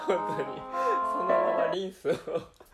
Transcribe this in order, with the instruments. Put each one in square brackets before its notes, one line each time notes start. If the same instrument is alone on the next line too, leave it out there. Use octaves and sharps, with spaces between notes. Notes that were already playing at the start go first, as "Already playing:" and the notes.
Already playing: [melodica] D#4
G#3
C4
F4
A3
[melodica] E4 [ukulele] D5 E5
[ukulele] E5
[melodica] A4 [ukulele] C#5 D#5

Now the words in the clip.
本当に。そのままリンスを